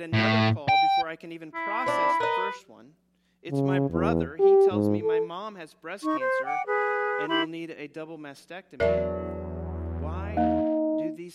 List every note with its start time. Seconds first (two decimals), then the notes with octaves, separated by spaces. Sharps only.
0.14 A2
0.69 G5
1.55 E4
1.86 C4 D4 B5
2.20 A#4 B4 D#5
3.51 C#3
3.90 E2
4.40 G4
4.72 G#2
5.02 A4
6.02 D#4 C#6
6.19 C5
6.44 F#5 G5 D6
6.66 G#4 B4
7.28 E4 G4 B5 C6
8.80 E2 F#3 D4 A#4 E5
10.37 A#3 D#4